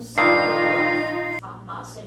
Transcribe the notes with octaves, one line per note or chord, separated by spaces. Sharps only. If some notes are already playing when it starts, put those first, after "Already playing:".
G2 D3 D#3 D#4 F4 C7